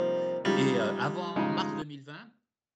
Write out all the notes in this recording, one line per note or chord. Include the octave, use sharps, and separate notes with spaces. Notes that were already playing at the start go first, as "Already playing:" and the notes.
Already playing: C3 F3 G3 A#3 D#4
C#3 F3 G3 G#3 D#4
C#3 F3 G#3 D#4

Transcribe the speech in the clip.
Et euh, avant mars 2020,